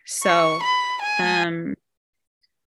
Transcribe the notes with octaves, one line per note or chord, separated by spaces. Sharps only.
C#6
B5
G#5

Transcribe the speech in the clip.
So, um,